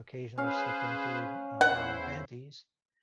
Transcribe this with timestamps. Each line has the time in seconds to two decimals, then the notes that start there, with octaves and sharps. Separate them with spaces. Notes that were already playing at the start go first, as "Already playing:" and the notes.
0.38 C#4 G#4 B4 C5 F5
1.61 E2 E4 C5 F#5